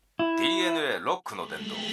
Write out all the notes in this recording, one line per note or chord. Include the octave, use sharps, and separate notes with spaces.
E4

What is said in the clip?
DNA ロックの伝道